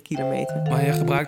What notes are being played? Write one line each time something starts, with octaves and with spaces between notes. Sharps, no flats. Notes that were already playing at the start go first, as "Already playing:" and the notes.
C5 E5 G5
D#3
A4 F5 F#5
F4